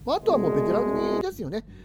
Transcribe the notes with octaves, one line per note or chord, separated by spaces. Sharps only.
C2 B2 G#3